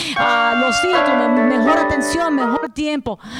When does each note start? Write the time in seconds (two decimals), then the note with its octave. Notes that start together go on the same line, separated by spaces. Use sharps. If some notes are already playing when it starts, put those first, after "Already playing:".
0.16 D4 F5 G5 C#6
0.93 D4 B4 C#5 E5
1.36 A3 A6
1.65 G3 D#5
2.40 A#4 D#5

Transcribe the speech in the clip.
A los hijos, tu mejor atención, mejor tiempo.